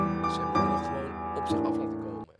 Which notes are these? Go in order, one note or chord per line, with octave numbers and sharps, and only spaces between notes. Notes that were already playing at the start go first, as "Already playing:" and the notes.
Already playing: E2 E3 G3 D6
D6
E2 E3 G3 D6
A2 E3 A#3 D4